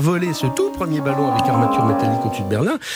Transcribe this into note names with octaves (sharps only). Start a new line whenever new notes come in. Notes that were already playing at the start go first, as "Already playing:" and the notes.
E4
D#4
D4
C#4 D#4
C#4
C4 D4
B3 C#4
B3
A#3 C4
G#3
G3
C#3
B2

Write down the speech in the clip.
voler ce tout premier ballon avec armature métallique au-dessus de Berlin.